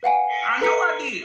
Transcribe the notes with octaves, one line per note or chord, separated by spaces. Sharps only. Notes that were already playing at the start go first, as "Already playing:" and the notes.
B4 F5 F#5 G#5
A4 B4 A#5 B6 C#7